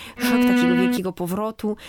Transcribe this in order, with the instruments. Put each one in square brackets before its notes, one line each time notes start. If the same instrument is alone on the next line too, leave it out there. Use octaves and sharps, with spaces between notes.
[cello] B3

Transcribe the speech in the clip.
szok takiego wielkiego powrotu.